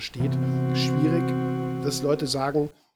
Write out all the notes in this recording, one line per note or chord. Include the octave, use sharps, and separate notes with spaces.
C3 E3 B3 C4 F#4